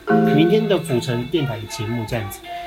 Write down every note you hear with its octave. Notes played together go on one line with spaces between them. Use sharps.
E3 A3 E4 G4 G#4